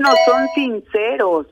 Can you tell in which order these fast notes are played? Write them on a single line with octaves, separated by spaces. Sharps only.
E5 B5 F#5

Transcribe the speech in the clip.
no son sinceros.